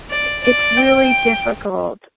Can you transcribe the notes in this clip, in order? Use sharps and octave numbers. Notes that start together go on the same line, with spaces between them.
D5
D5
G5